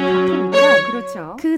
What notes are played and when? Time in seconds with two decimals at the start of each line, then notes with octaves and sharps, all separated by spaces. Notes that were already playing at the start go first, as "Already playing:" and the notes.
Already playing: F#3 C#4
0.53 C#5